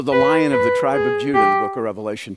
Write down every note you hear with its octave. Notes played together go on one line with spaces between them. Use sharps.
B4
B4
G#4
G4